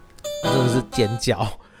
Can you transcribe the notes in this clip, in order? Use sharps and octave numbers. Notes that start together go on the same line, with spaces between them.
D5
C3 E3 G3 G#3 B3 D4
C4